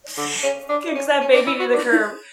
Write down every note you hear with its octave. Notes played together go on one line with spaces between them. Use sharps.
D3
C#4
D4
C#4
C#4
D4
E4
F#4
D4